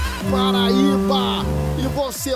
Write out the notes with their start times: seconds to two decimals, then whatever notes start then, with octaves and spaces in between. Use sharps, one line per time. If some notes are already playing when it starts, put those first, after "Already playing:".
0.24 G3
1.41 D2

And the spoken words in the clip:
Paraíba. E você,